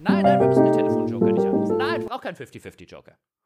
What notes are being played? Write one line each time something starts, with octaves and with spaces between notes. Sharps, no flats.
G3
C3 D5 F5
C3 G4 A#4
A3 D#4 G4
A3
A#2
A#2
G3 F4 A4
G3 G4 A#4
A2 D#4 G4
A2 F4 A4
A#2